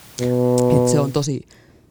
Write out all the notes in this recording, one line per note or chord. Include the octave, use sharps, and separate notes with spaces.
B2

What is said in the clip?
Mm. Et se on tosi,